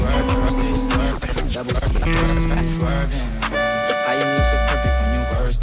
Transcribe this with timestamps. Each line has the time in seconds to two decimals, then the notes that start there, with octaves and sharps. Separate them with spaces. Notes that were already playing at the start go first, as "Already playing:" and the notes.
0.14 A3 C4 C#4 B4
2.06 E3
3.53 D5 F#5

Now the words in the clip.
on your worst days. Double C and be swerving. How you look so perfect on your worst